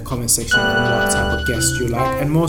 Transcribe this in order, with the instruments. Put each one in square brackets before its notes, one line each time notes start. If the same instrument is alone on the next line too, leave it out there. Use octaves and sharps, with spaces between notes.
[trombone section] G3 A3 B3 [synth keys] F#6
[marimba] D2
C3 E4
[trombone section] C4